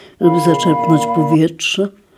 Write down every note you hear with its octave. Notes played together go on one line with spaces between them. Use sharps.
C#3 A#4 F5 B5
C#3
B2
A#2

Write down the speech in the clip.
żeby zaczerpnąć powietrze,